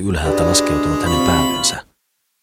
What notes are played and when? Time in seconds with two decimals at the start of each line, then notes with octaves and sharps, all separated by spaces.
0.24 A2 G#3 D4 F#4 G4 B4 D5
1.06 C3 C4 F4 B5 C#6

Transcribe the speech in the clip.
ylhäältä laskeutunut hänen päällensä.